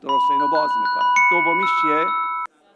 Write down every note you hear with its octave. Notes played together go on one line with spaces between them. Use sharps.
B5
B5
F#6
F#6
B5
F#6
B5
B5 C#7
B5
B5
E6
E6
B5
E6
E6